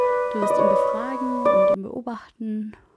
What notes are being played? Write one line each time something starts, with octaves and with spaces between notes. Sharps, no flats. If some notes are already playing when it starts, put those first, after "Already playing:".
Already playing: B4 D5
D#5
D5
C#5
D5